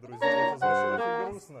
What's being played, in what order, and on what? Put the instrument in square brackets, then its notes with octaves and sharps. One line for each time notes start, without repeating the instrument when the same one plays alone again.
[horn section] A#3 D4 C#5 A#5
G2 C5 F#5
A#3